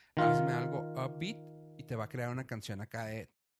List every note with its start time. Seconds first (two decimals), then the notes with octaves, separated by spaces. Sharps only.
0.17 D#3 F4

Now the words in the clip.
Hazme algo upbeat y te va a crear una canción acá de